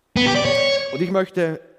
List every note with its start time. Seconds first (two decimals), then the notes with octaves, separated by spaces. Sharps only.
0.16 B3
0.26 G4
0.36 D5
0.45 C#5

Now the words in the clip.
Und ich möchte